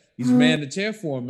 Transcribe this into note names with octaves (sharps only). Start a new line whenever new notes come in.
B3